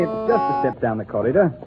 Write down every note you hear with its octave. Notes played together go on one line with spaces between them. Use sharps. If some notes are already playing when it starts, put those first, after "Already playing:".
Already playing: A3
C#4 F#4